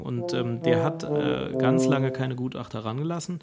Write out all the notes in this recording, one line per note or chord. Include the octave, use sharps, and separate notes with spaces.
F3
E3
D3
C3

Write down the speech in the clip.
Und ähm, der hat äh, ganz lange keine Gutachter rangelassen.